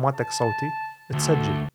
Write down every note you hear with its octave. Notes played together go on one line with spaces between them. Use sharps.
A5
D2 A4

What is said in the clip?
مالتك صوتي تسجل